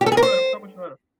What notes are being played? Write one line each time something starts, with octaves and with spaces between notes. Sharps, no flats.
G4
A4
G#4
A#4
C5